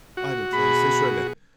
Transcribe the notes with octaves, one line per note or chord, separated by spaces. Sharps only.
F#4
B2 G#4 B5